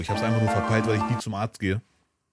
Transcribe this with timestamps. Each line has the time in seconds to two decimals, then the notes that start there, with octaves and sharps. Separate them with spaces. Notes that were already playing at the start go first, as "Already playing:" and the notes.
0.09 A5
0.14 A2 D5 G5
0.30 D5 G5
0.47 A3 F5 A5
0.58 D6
0.63 G5 C6
0.80 A2 D6
1.01 A5 D6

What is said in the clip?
Ich habe es einfach nur verpeilt, weil ich nie zum Arzt gehe.